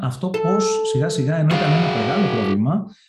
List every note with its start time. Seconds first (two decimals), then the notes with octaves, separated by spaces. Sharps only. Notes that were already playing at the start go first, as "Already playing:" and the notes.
0.34 A4
1.51 G3 F#4 G#4 F5